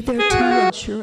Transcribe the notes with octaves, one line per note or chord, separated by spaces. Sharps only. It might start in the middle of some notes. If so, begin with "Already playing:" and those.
G#4
F#4
F4
F#4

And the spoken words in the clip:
there too, unsure